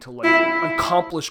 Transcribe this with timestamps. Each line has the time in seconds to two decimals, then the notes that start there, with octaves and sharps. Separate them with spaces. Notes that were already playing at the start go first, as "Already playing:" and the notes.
0.24 E4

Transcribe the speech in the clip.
to like accomplish